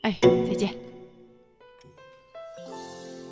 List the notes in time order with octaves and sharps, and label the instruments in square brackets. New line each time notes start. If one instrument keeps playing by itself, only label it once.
[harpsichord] A#1 B2 C#4 B4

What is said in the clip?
哎，再见。